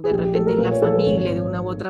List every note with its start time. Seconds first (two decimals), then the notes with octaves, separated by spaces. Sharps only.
0.04 G#4
0.11 A#1 G4
0.24 G4
0.34 A3 A4
0.47 A#4
0.58 A#2 B4
0.71 C#5
0.82 F3 A4
0.94 B4
1.06 G#1 C#5
1.17 C#5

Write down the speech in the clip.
de repente en la familia de una u otra